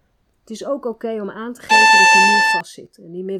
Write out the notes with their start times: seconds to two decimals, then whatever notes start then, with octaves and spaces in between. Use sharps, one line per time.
1.70 A5